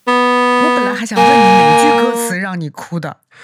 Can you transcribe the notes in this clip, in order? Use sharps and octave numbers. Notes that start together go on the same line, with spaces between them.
B3
A#3 G#5